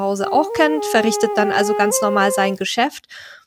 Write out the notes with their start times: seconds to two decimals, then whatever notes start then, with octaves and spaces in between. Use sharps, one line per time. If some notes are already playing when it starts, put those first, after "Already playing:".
0.21 G4
0.49 A#4
0.78 G#4
1.34 G4
1.63 G#4
1.91 C5
2.20 C5